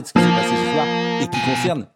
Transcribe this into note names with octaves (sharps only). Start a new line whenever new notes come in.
F3 A#3
B2 G#5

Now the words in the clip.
de ce qui s'est passé ce soir et qui concerne